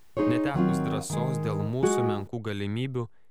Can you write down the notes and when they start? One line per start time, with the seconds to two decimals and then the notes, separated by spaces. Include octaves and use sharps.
0.17 D#4 G#4 C5 C#5
0.54 D#3 F#3 C4 F4
1.10 D#3 G#3
1.83 G#3 F#4 G#4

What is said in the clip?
netekus drąsos dėl mūsų menkų galimybių,